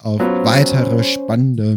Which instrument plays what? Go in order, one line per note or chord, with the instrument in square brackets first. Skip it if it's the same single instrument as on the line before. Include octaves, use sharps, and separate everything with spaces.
[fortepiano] F#3 B3 F4 [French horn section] C#4 C5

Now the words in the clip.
auf weitere spannende